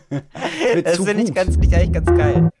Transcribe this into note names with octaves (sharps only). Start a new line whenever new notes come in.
D#2
A#1
E2
F4
G#2
E3